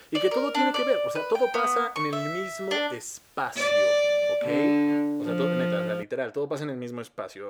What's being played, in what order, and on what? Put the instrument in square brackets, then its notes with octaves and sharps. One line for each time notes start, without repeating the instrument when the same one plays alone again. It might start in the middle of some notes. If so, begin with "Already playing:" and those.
[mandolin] D5
A#4
D4
D5
B4
G5
B3
C#6
E5
D4
[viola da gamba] D5
D3
F3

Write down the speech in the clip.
y que todo tiene que ver, o sea, todo pasa en el mismo espacio, ¿ok? O sea, neta, o sea, literal, todo pasa en el mismo espacio.